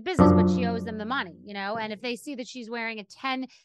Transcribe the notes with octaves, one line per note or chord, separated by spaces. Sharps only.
F#2 F3 D4